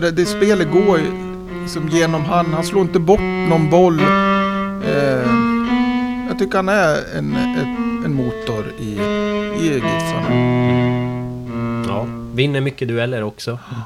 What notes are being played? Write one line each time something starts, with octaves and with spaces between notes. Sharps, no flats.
G#3
F#3
F3
E3
F3
F#3
G3
A3
A#3
B3
B3
A#3
A3
G#3
E3
B2
A#2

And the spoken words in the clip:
Det spelet går liksom genom han. Han slår inte bort någon boll. Eh, jag tycker han är en, ett, en motor i, i Giffarna. Ja, vinner mycket dueller också.